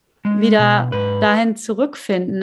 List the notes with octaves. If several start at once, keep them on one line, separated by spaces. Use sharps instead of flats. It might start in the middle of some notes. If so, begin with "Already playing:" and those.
G#3
B2
G#2 B4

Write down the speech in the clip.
wieder dahin zurückfinden.